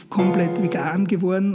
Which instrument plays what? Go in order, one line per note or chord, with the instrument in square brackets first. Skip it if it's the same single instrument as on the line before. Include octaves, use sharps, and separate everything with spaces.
[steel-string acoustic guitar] C#3 F3 G#3 B3 F4 F5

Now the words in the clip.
komplett vegan geworden,